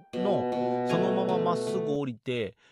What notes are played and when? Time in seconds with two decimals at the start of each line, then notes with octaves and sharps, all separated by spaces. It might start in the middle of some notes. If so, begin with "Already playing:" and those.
Already playing: G5
0.13 B2
0.52 B2
0.89 A3 G#5 A#5
1.29 A3
1.67 A3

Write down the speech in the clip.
の、そのまままっすぐ降りて、